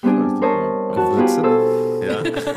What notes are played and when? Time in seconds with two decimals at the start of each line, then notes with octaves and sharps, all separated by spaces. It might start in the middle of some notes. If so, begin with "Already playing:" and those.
0.03 G3 B3 C4 D4 G#4
0.42 A#4 C5 C#5 D#5 A5
0.97 F#4 A5
1.16 B3 D#4 F4 G4 G#4 B4
1.43 B2 G#4 A4 C5 E6